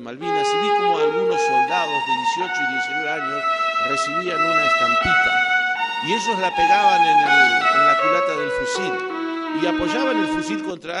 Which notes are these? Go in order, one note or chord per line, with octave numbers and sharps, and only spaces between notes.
G#4
A#4
G#5
A#5
F#5
E5
E5
F#5
A#5
G#5
F#5
E5
C#5
B4
F#4
E4
D#4
D#4